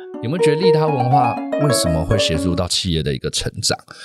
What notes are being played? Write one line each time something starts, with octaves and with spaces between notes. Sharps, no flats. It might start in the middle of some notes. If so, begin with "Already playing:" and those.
Already playing: F#4
D4
A#4
A#4
C#4 G#5
G5
C#4 F#5
G5
G#5
C#4 F5
D#5
E4
C#5
C#4 D#5
G#4 C#5
D5
C#4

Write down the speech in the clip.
有没有觉得利他文化为什么会协助到企业的一个成长？